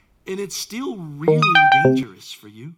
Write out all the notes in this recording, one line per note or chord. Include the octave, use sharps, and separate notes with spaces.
D#3
D#6
G5
G5
C3